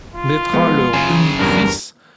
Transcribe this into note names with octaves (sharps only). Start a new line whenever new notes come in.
F4
F3 G#3 B3
F#2 C#3 G#5
E2 G2 D4 A#4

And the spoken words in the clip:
naîtra leur unique fils,